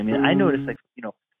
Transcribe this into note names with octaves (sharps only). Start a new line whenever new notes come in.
C#3 G#4